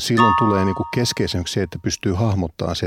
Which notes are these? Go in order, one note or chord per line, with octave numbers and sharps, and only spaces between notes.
A#5 C#6 D#6 A6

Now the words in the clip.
silloin tulee niin kuin se, että pystyy hahmottamaan se,